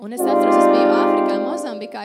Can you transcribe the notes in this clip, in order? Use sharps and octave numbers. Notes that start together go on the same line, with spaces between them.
G#3 C4 D#4 F4 G4 D5